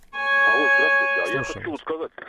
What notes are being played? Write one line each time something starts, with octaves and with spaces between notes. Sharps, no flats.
C#5 G#5